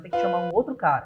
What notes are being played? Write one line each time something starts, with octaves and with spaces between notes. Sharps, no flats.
F4 B4